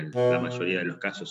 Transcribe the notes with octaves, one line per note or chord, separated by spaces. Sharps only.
B2